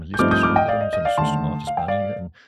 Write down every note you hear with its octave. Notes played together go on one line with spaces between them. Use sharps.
G6
G2 F3 A3 C4 D#4 D6 F6
D#6 G6
D6 F6
D#5 G5
D5 F5
D#5
D#5
D5 F5
D#2 D3 A3 A5 C6
F5
G5
D5 F5